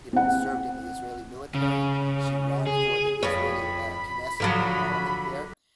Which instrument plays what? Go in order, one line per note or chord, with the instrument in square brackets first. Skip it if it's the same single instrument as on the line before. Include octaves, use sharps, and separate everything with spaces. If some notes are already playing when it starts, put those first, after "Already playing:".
[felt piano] C4 F#5
[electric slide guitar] C#3
G#4
[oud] F2 C#5 [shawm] B5
[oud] D3 F3 F#3